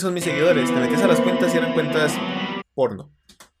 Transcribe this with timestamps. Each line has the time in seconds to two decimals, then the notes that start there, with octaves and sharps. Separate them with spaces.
0.21 E3 C4 C5
0.50 B3 B4
0.68 B4
0.78 A#3 A#4
1.06 C4 C5
1.91 F3
2.08 G3
2.12 F#3
2.33 G3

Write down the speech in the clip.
son mis seguidores. Te metes a las cuentas y eran cuentas porno.